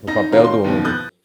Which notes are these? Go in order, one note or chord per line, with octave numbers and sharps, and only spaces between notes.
D#4 A#6
D#3 D#4 F4 F#4 A#4
C6
D#2 B2 F3
D#6 F#6 G6 A6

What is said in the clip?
O papel do homem.